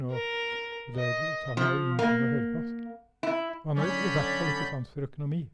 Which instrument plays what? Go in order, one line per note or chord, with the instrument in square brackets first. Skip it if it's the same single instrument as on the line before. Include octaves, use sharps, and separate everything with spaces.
[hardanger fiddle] A#4
D#5
[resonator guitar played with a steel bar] F3
A#3
E4
[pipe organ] D3 B5 G6 [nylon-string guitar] F#3 G#5 [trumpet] C#4 [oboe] D5